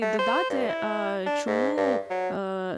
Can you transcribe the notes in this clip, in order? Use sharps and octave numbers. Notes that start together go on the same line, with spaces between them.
A3
C5
G2
E4
D4
G#2
G2
F#3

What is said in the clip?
і додати, е, чому е,